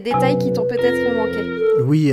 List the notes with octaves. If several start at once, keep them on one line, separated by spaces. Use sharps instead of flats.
B1 F#2 C3 B4 G#5
F2 A#4
A4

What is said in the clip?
détails qui t'ont peut-être manqué. Oui,